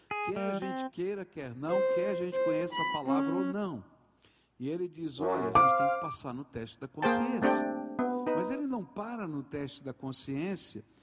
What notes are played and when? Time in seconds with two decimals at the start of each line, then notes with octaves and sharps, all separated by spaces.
0.11 G#4
0.36 G3
0.62 C4
1.70 C5
2.33 C5
2.73 B5
3.07 C#4
5.19 F#2
5.55 C5 F5 D6
7.02 A#3 G#4 C5 G5 A5
7.42 A3 C4 D4 G4 G5
7.99 B3
8.27 D#4 B4